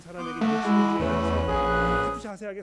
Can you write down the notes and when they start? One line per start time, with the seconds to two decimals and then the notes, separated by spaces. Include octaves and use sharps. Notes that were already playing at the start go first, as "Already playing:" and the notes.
0.18 B3 C6 D6 G6
0.41 A3 F#4 D6
0.64 G#3 E4
1.00 E2 A3 C#4 B4 F#6
1.48 A#1 G#4